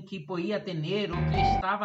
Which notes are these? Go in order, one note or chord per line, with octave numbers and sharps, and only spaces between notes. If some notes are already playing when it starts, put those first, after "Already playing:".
D#2 F3
F#1 D2 F#5 G5